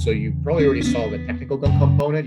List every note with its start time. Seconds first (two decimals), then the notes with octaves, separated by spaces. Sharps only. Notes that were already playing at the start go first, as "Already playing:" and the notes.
Already playing: E2 C#3
0.59 C#4
0.81 C#4
0.85 B3
1.65 F#2 C#3